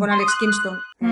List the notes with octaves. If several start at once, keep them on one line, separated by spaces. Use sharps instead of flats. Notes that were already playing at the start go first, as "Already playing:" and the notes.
C6
D#6
F#6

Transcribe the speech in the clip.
con Alex Kingston. Mm.